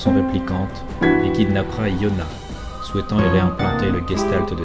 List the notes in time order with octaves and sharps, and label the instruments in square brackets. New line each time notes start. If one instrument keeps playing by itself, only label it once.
[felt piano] C4
G2 E3 E4 F#4 G#6 B6
[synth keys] B1 F#2 F3 C#5
A1 C3 A#3 D4 F#5 A6
G#3 E4 G4